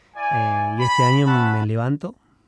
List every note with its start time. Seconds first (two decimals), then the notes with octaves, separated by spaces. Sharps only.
0.16 E4 D5 G#5
0.79 B5
1.27 C4 C#4 E5 F#5 A5